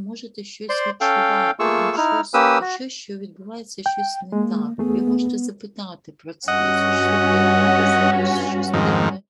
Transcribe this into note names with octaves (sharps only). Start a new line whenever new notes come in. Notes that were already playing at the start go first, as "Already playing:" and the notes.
C5 D5 C6
C#4 A4 F5 G5
A3 A#3 F4 G#4 C#6 E6
D#4 E4 F6
A#3 C#4 G4 B4 D#6 E6
F#4
G5
G#3 A#3
E2 A3 B3 G#4
G2 C#4 F#4 D#5 F#5
F2 G#2 D#3